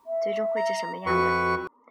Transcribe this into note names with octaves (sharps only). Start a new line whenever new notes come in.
E5
A#5
F2 F#4 B4 C#6